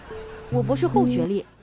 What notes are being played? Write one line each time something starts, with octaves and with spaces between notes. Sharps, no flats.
A4
C3
B3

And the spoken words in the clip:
我不是后学历，